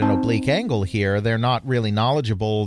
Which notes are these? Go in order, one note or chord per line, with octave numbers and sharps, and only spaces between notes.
C4 D#4 C5 A5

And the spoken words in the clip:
an oblique angle here. They're not really knowledgeable.